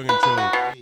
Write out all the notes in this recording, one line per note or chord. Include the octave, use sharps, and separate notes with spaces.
B4
B4
F#4
B2